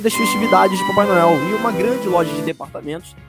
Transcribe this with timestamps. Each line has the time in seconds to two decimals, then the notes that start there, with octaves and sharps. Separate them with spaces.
0.11 G3 B3 D4 C6
0.43 C6
0.75 G3 D4 B5
1.07 C5
1.39 E3 G3 C4
1.71 B4
2.03 E3 A3 D4